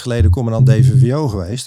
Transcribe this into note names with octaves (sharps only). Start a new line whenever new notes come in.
F2
C3
C3
C3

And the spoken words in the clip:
geleden commandant DVVO geweest.